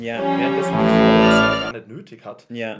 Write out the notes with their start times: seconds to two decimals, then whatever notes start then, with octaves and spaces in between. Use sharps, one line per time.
0.14 F3 G3 C#4
0.73 A1 A2
1.17 D5 F6